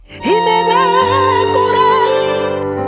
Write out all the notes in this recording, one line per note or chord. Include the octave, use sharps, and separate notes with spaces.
F3 A#5
G4
A4
B5
C5 D5